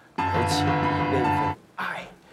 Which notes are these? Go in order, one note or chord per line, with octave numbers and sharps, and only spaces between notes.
F#2 A5
G1
D3
G1
F#2 B5
G1
D3
A5
B5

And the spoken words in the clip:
而且那一份爱